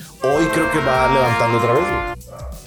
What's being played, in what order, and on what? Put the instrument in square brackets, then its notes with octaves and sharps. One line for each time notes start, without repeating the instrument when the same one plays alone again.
[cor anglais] G4 [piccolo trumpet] C5
[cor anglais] A3
A3
A#3
[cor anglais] A3 [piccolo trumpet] A#4
[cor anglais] A#3
[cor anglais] A#3 [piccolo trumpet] F4
[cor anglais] C4
D4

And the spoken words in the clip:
Hoy creo que va levantando otra vez, güey.